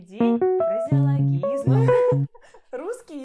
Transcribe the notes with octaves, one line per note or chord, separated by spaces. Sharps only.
A#3
F#4
E5
C#3
C#3
C#5
C3
B4
C#3